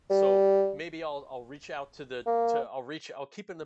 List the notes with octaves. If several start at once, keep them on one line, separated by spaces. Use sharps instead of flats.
G3
A#3